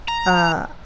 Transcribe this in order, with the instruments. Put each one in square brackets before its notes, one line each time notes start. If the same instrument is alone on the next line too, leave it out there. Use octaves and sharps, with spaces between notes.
[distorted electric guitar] A#5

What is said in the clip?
a,